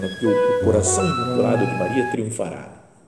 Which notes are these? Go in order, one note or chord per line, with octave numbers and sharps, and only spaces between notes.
G#6
B4
F#2
F#4
E6
B2
G#5